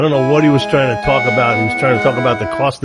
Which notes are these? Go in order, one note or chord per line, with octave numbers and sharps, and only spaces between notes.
E4 G#5
E4
G#3
G#3
G#3 F#5
G#3
B3
A2
G#3 F#5
E4
E4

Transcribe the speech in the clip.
don't know what he was trying to talk about. He was trying to talk about the cost